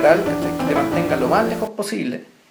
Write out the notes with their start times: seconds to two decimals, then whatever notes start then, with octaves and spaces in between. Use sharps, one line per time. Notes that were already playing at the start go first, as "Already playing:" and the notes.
Already playing: E4
0.09 F3
0.26 E2 D4
0.42 E2 D4
0.59 E3 C4
0.67 D4
0.76 A2 E4
0.92 E2 D4
1.08 E2
1.25 F2
1.42 F3